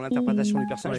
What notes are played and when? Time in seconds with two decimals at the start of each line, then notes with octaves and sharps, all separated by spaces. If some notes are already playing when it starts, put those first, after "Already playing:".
0.11 B3
0.28 G#3
0.57 G#5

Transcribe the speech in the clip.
l'interprétation du personnage,